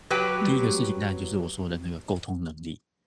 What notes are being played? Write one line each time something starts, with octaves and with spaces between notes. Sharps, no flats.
F#3 G4 B4 G5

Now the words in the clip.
第一个事情当然就是我说的那个沟通能力，